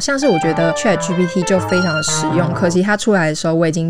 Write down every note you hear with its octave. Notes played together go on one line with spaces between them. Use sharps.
G5
D3
D5
E3
C5
A4
G#2
F6
D#3
C3
A2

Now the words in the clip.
像是我觉得 ChatGPT 就非常的实用，可惜它出来的时候我已经。